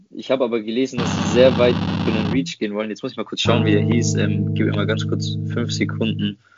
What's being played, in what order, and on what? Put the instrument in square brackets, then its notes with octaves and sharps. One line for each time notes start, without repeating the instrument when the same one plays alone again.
[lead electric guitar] E2 G2
[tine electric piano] G#2 D#3 A3